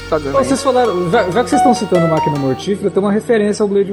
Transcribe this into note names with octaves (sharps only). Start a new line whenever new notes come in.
C#5
C#6
A#5
D#6
F#5
A#4
E5
A#5
G4